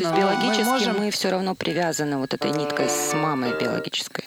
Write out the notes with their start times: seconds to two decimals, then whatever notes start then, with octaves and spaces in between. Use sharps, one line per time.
0.13 G4 B4 E5 F#5
1.70 G#6
2.41 D3
2.79 F4 D5 F#5
3.10 D6 A6 C#7
3.45 D#2 A#4 D#5 F6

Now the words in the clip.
То есть биологически мы, можем... мы все равно привязаны вот этой ниткой с мамой биологической.